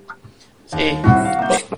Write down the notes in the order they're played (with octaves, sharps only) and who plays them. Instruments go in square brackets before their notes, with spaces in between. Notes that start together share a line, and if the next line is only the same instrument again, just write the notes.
[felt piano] D#2
[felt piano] C2 A2 C3 [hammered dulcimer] F#4
[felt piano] F5
[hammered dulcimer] A#3 [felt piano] E5 G6